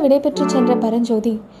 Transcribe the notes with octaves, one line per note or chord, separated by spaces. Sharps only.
F#3 A3 D4 A4